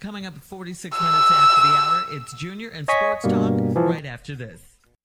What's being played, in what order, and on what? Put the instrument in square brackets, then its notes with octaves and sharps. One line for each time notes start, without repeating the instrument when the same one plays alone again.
[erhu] E6
[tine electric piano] C#5 D#5 G#5 C#6 B6
G2 B2 G3 A#3
E3 F3